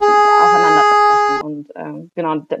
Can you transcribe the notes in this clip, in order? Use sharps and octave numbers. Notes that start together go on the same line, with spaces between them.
G#4